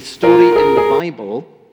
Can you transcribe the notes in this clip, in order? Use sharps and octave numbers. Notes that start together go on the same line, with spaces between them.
F4 A#4
G#4 A#4
G#4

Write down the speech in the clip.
story in the Bible